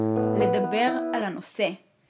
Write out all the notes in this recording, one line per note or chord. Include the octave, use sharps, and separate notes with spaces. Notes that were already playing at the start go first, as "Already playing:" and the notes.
Already playing: A2 E4
B3
B3
B3
E4